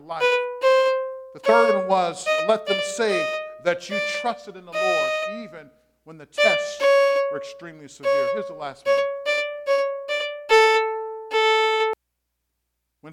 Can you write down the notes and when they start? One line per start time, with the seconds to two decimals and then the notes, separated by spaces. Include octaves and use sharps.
0.21 B4
0.62 C5
1.44 C#5
2.27 D#5
2.67 D5
3.10 D#5
3.91 D5
4.74 D#5
6.39 D5
6.80 C#5
8.04 C#5
8.86 C#5
9.26 D5
9.67 C#5
10.09 D5
10.50 A4
11.32 A4